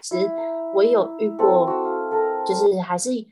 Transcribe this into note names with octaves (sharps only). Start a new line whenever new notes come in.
E4
A#5
C4 F#4 A4
F#4 E6
F5
A4 A#4 A#5